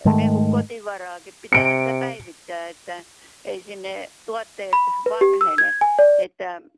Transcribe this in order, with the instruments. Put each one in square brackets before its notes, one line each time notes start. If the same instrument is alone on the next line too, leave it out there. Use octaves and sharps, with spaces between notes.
[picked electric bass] G#2 D#3 G#3 A3
[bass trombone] C3 [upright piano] C#7 D7
[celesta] B5
B4
G4
E6
G#6
G#5
D5